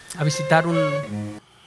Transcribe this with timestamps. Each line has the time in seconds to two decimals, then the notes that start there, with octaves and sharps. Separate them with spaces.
0.21 C5
0.70 C#5
1.08 G#2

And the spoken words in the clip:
visitar un,